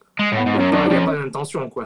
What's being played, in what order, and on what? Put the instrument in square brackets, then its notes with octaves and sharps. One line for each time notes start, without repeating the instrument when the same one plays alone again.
[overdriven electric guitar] G#3
A2
[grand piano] B3
[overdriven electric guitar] G#2
[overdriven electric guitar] F#2 [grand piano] C#4
[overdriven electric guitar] F#2 [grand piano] D4
[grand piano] D4
[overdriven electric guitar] F2 [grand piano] C#4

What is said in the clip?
y a pas, il y a pas d'intention, quoi.